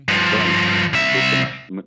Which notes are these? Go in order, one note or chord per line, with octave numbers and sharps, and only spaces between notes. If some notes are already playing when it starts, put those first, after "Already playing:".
G2 F3
C2 E5